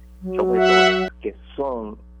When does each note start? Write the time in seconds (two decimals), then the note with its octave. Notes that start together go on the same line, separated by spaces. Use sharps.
0.22 F#3
0.57 E5 F#5